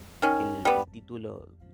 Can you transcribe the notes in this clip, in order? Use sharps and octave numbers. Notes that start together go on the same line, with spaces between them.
D#3 C#4
G3 B3